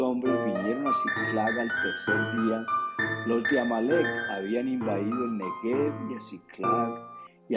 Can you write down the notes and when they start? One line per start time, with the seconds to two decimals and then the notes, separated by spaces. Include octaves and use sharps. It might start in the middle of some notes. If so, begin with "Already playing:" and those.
0.25 A#2 D5
0.55 D#5
0.86 D6
1.07 A6
1.16 A2 A#6
1.47 A6
1.70 F#6
1.77 G6
2.07 A2 F#6
2.38 D#6
2.68 D6
2.98 A2 A6
3.45 A6
3.90 A#2 G6
4.04 A6
4.18 G6
4.81 A2
5.12 D#6
5.42 C6
5.73 A2
6.63 A#2 D6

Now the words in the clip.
hombres vinieron a Ciclag al tercer día, los de Amalek habían invadido el Negev y a Ciclag, y